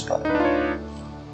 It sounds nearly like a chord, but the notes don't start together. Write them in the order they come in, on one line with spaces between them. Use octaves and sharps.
D#4 B4 D4 F4 C#5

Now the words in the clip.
Pai.